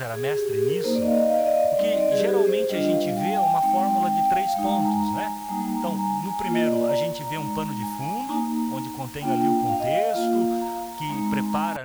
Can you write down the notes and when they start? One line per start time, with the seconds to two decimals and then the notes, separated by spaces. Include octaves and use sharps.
0.14 G#4
0.37 G4
0.53 G#4
0.68 A#4
0.84 A#3 D#4 C5
0.95 D5
1.02 D#5
1.08 F5
1.19 D#5
1.30 F5
1.38 D5
1.46 D#5
1.61 D5
1.77 G3 C4 D#4 D5
1.88 D#5
2.00 D5
2.12 G#4
2.18 G4
2.24 G#4
2.47 C5
2.70 G3 D4 F4 D#5
2.93 F5
3.16 G5
3.24 G#5
3.33 G5
3.63 G#3 C4 D#4
4.10 G5
4.33 F5
4.56 G#3 D#4 G5
4.65 A#5
4.72 G#5
4.87 A#5
5.03 G#5
5.49 G3 A#3 D#4 A#5
5.73 G#5
5.90 G#5
5.96 A#5
6.19 G#5
6.43 A#3 F4
6.54 D#5
6.65 D5
6.78 D5
6.89 A#5
7.35 G#3 D#4
7.83 G#5
8.29 A#3 D#4 A#5
9.21 A#3 D4 F4 G5
9.69 F5
9.80 D#5
9.91 F5
10.15 A#3 F4
10.62 A#5
11.08 G#3 C4 D#4
11.43 A#5
11.54 G#5